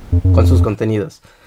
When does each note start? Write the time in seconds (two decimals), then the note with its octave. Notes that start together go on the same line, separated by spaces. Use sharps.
0.12 F2
0.24 F#2
0.33 F2